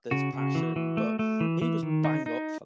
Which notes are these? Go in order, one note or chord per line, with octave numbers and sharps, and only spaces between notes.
C#3 F#4
C#3
E3
E3
A3
A3
E3
E3
D#3
D#4
D#4